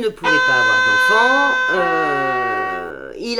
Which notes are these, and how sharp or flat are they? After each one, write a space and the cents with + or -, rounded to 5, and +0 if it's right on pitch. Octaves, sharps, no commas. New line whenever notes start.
C5 -40
F#4 +35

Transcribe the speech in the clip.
ne pouvait pas avoir d'enfant, il